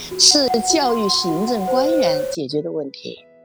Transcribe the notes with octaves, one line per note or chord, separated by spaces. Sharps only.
F#4
F#5
F#5
F#4
C6
F#5
F#4
F#5
C5
C5
C#5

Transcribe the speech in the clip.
是教育行政官员解决的问题。